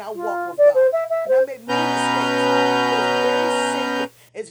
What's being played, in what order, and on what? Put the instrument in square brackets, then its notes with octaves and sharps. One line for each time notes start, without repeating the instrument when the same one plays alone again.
[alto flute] F4
D5
C5
E5
E5
C5
[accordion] B2 B3 C#4 B4 A#5 G6